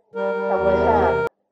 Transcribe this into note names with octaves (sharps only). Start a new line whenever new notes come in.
G3 A#4
G3
E2
C3
C3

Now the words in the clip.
ธรรมชาติ